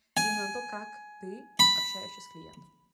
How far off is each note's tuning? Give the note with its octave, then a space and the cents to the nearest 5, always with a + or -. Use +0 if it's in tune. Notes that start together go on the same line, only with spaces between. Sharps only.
G#5 +15
B5 +0